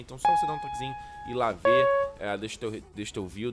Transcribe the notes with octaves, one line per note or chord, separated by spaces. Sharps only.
G#5
C#5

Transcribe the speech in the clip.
Então só você dar um toquezinho e lá ver, é, deixa, teu, deixa teu view,